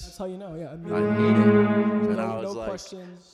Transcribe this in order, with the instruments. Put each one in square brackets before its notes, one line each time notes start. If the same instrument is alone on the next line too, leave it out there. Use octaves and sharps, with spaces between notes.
[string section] A2 G#3